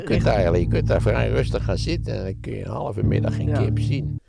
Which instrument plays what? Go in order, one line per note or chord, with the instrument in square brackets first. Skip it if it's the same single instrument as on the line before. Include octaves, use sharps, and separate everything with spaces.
[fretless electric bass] A1 D2 A#2
[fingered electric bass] D2 A2 D3